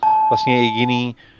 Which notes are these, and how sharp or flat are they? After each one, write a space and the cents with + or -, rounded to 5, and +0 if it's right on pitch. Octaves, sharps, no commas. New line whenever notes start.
A5 -25